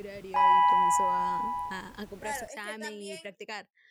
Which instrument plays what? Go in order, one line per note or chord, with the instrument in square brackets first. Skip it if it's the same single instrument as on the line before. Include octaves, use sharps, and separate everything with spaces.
[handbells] G#5 B5